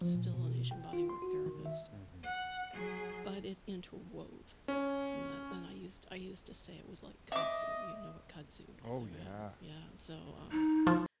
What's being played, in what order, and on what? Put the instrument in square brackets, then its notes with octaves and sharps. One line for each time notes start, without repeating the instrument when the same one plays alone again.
[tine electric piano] F3
A#2
B2
G5
F4
C6
F#4
D#3
E5
[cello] F#5
F#3 G#4
[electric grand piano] C#4
[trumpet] D#5 [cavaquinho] E5 D6
[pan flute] D#4
[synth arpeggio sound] F3